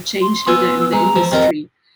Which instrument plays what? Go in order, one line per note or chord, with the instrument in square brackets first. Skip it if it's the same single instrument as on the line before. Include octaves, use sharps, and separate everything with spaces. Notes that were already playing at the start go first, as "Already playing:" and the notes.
[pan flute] C6
[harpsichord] B3 F4 G#5 [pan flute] E6
[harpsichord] G#3 [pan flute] A#5
[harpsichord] F3
[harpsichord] C3 F4 A#4 [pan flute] D#5